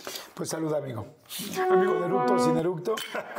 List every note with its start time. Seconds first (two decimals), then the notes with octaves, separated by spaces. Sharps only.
1.57 F#4
2.12 B3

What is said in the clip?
Pues salud, amigo. Amigo. Con eructo, sin eructo.